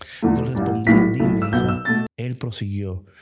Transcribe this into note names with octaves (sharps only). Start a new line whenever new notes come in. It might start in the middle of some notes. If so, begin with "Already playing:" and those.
E2 D3 A3
A1 G2 G3
B1 A2 G3 B3 B6
B1 A2 A3
E6
B1 B2 B3 G6
E6
B2 A3 A6